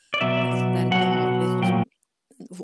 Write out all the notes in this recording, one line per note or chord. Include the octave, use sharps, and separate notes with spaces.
D5
B2 F#3 E5
B2 F#3 F#5
A#2 F#3 G5